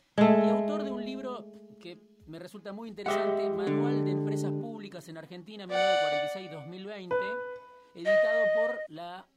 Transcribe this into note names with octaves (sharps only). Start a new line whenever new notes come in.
G#3 A3
G#3 G4 D#5 E5 F#5
D3
D5 F#5
B4
D#5